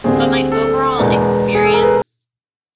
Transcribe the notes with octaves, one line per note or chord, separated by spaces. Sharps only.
D2 D3 G3 C4 G#4
A4
E2 B2 G#3 B3 D4 A#4
G#4
A4
A#4
B4